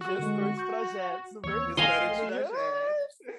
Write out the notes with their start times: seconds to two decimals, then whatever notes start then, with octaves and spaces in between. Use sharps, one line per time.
0.01 F#4
0.19 D3 G#3
0.58 C#6 G6
1.44 D#2 E3 C#5 E6
1.77 A1 D#5 F5 G5 G#5 C6